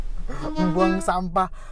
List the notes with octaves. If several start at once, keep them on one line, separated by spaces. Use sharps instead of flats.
D#4
D#4
E4